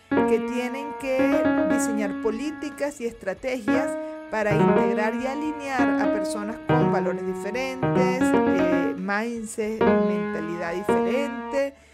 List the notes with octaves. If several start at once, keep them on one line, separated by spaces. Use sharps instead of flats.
C#4
A#3
C#4
D#4
C#4
D#4
C#4
C#4
D#4
D#3
F#3
G#3
A#3
C#4
D#4
D#3
F#3
D#3
F#3
C#4
A#3
C#4
D#4
C#4
A#3
G#3
A#3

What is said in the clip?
que tienen que diseñar políticas y estrategias para integrar y alinear a personas con valores diferentes, eh, mindset, mentalidad diferente